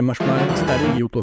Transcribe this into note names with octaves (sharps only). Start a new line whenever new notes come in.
E3 F3 G#3 A3 F4
D3 F#3 A3 F#4
A#1 D#2 E3 F3 G3 F#6
F2 A4 B4 G#5 B5
D#2 A2 E3 A#3